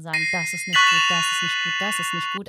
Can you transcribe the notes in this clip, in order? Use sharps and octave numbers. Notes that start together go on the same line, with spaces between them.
A#6 C7 D#7
C#6 F#6 A6 B6 F7 F#7
E7 F7